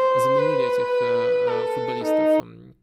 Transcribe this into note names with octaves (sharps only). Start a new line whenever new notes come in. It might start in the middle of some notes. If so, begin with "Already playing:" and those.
Already playing: C5
B4
A4
D#4